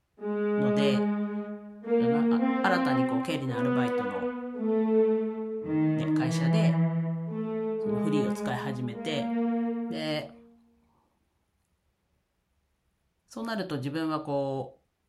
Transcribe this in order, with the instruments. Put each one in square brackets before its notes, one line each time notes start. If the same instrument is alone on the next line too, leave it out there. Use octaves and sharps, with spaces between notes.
[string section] G#3
A#3
C4
B3
A3
D#3
E3
A3
G#3
A#3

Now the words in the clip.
ので、な新たにこう経理のアルバイトのね、会社で、そのフリーを使い始めて、で、そうなると自分はこ